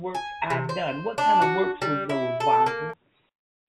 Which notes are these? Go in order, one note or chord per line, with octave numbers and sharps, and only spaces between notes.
G#5
C3
C5
D4
F#4
G3
E4
A4
A#3